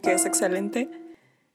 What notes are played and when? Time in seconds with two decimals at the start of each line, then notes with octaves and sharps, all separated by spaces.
0.04 E4 F4 F5 F#5